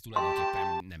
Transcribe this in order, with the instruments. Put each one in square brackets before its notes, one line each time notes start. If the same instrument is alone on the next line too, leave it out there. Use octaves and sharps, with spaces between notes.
[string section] G4 [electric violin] A5 [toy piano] C6